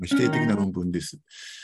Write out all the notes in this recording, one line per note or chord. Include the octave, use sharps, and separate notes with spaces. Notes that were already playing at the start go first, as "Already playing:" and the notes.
C#4
D#3
D#4
G#3